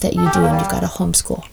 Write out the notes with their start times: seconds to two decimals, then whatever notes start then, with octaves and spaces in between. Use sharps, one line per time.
0.17 A4
0.26 G4
0.34 C#4
0.43 A#3
0.51 G3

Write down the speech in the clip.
that you do and you've got a homeschool.